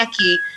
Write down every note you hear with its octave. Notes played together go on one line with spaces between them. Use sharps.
G#6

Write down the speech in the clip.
aqui